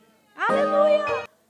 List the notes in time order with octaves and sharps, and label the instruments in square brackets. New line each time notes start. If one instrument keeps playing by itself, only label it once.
[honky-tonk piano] G#3 A#3 D#4 [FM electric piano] D#5 G5
[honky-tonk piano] A#4 D5 D#7